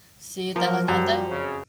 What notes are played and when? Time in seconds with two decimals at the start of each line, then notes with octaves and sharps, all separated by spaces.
0.56 F3 A#3 A#4
0.88 F#2 G3
1.29 F2 C#3